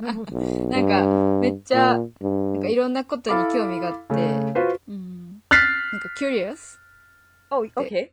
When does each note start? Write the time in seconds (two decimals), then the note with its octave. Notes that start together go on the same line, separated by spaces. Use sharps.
0.32 B1
0.75 G2
1.73 A#2
2.21 G2
3.29 E4 A4 F5 B5 D6
4.10 C#3 A3
4.55 F4 F#4 B4 C5
5.51 F6 F#6 A6 B6 C7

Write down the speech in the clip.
なんかめっちゃ、なんかいろんなことに興味があって、うん、なんか curious お、って。